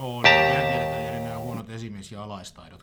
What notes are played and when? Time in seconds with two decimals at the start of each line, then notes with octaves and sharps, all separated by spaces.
0.24 D#2 G4 A5 A#5